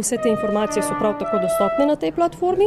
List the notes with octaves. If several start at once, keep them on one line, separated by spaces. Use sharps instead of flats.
D#5
D4
E5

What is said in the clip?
Vse te informacije so prav tako dostopne na tej platformi.